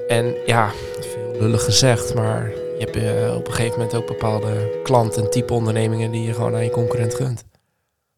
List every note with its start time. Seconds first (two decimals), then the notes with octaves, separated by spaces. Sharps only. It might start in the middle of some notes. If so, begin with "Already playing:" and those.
Already playing: B2 B4
0.10 F#3
0.26 B4
0.36 A#4
0.41 F#3 G#4
0.55 A#4
0.72 F#3 B4
0.84 A#4
0.98 B4
1.03 F#3
1.34 B2
1.64 B3
1.96 G#3
2.26 E3
2.57 G#3
2.87 E3
3.19 B3
3.49 E3 A#4
3.80 B3
3.96 G#4
4.11 E3
4.19 A#4
4.41 E3 A#4
4.50 G#4
4.59 A#4
4.73 E3
4.88 G#4
5.03 B3
5.34 B2
5.64 A#3
5.96 F#3
6.26 B2
6.57 B2
6.88 B2
7.09 F#4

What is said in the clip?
En ja, veel lullig gezegd, maar je hebt eh, op een gegeven moment ook bepaalde klanten en type ondernemingen die je gewoon aan je concurrent gunt.